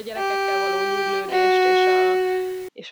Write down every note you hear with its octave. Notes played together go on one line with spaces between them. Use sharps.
G4
F#4